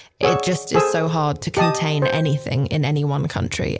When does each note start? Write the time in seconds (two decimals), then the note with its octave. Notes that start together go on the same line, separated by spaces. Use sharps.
0.23 G#4 C#5 D5 F#5 C#6 E6
0.75 G#4 A4 C5 G#5 E6
1.57 G4 D#5 A5 D#6
2.02 C5